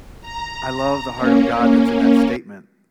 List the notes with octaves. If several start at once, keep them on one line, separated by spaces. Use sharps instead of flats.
A#5
A#3 C#4